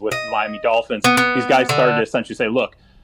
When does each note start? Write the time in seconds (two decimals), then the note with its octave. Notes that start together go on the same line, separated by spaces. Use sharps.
0.12 D#5
1.04 B3
1.17 B3
1.69 D3